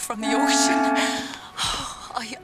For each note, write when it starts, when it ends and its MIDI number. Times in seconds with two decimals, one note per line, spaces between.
0.22 1.34 57
0.22 1.34 58
0.22 1.34 60
0.22 1.34 61